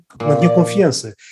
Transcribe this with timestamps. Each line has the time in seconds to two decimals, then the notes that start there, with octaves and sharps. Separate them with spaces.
0.20 A#2
0.42 D5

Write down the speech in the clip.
não tinha confiança.